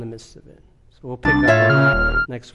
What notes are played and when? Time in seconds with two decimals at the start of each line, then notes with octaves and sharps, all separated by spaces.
1.25 C2 D4 A6
1.48 A2 F4 C#5 E5
1.70 C#3 F6
1.93 D#1